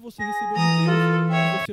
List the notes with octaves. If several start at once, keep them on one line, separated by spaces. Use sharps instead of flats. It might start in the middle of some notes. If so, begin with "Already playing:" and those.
G#4 A#6
E3 A#5 D#6
F4 A4
C4 C#5 E5